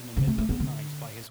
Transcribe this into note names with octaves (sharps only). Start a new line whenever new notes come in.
C#3
A3
A3
B3
D3